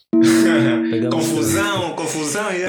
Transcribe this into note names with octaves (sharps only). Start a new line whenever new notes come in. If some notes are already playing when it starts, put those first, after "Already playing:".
A#3 E4